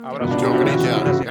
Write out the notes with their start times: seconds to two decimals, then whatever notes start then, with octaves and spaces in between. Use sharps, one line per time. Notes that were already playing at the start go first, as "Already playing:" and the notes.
Already playing: A#3
0.20 C#2 B2 B3
0.31 D4
0.42 G4
0.53 F#4
0.63 D2 C#3 E3 E4
0.74 F#4
0.84 E4
0.95 E4
1.06 C#3 F#4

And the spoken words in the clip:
Abrazo. Cristian. Gracias, Gracias.